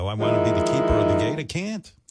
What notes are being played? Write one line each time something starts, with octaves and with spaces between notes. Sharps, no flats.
D#3 F3 G#3 D#4 E4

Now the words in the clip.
I want to be the keeper of the gate. I can't.